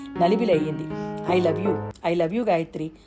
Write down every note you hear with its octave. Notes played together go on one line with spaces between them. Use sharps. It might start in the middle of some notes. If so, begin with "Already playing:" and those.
Already playing: C#4
F#3
D#3
G#3
G#2 F#4
G#4
G#2 A4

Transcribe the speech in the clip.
నలిబిలి అయ్యింది I love you I love you Gayatri.